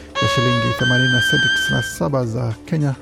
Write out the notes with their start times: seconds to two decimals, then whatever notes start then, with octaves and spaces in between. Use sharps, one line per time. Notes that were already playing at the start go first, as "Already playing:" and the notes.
0.16 C#5
0.81 G6